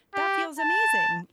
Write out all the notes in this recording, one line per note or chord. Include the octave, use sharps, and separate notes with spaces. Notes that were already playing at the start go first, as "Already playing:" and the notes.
G4
A5